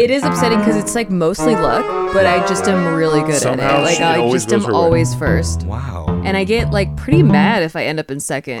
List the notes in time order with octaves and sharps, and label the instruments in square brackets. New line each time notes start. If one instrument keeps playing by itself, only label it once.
[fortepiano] F2
F2
G#3
D#3
[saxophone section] D#3
A4
G#4
F#3
C#5
F3
G3
F#2
C#4
D#3
[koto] D#3 [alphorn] A#3 [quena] G#5 [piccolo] F7
[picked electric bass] B2
E2
F2
D2
D3
G3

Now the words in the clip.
It is upsetting because it's like mostly luck, but Yeah. I just am really good Somehow at it. Like she- I always just goes am her way. always first, Wow. and I get like pretty mad if I end up in second.